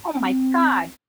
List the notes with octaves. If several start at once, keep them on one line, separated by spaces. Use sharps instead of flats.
D4
C4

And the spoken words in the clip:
oh my god,